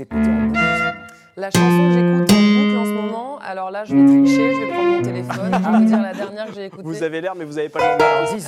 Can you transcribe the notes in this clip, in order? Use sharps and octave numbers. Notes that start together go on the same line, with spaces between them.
D2
E3 F5
F3
G#3
C#3
C5
F4
B2
F#3
A3
B4 F5 F#5
A#4 E5 F5 G#5